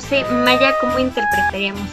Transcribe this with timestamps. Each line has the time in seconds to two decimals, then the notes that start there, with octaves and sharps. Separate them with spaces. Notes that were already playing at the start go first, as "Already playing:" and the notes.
0.17 D#5
1.18 G#5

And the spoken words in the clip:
sé, Maya, ¿cómo interpretaríamos